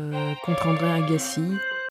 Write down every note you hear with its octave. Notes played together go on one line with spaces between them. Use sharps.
C5 G5 A#5
C#5 D5 F5
C4
C5 F#6